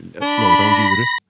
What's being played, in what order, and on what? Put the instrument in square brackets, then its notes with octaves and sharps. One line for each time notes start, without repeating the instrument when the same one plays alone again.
[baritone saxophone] D4 [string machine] B5
[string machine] A#6